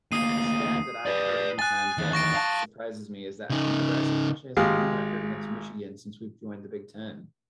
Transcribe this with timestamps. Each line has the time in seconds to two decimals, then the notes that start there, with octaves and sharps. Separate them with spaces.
0.12 D2 A#3 D#6 C7 D#7
1.06 B4 D5
1.59 G#5 F#6 A6
1.98 E2 D#3
2.13 C#6 A#6 D7
2.34 F5 A5
3.50 C#3 D#4
4.57 G#1 G#3 G4 F5 D#6